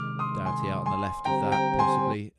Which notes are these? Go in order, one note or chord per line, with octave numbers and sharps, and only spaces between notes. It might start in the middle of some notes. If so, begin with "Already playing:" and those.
Already playing: C3 D#3 G#3 D6 F6
C6 D#6
G#5 C6
G#5 C6
D3 G3 C4 G4 C5 G5 A#5
G5 A#5
G#5 C6